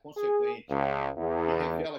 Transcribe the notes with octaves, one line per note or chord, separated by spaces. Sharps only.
G#4
C#2
E2